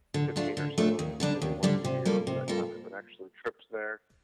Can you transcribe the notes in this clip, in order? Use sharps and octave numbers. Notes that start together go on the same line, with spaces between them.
D3
A3 D4 F4
D3
A3 D4 F4
D#2
D3 G3 D4
D#2
D3 G3 D4
C3
G3 A#3 F4 A4
C3
G3 A#3 F4 A4